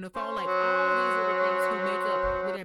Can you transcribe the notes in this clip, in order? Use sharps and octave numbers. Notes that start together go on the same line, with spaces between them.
C#4 C5
F#3